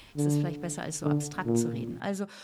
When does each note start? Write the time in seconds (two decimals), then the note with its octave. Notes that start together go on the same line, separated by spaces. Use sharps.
0.16 D3
1.03 D3
1.46 A#2